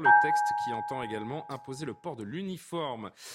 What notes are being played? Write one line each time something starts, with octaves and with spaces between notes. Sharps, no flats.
G#5 A#5 G6